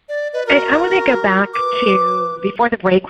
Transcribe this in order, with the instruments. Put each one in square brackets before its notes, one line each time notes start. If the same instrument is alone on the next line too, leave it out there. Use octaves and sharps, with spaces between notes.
[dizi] D5
[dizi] B4 [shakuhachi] D#5
[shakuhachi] F#4 [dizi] A#4
[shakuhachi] B4 [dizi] D6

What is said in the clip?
I, I want to go back to before the break.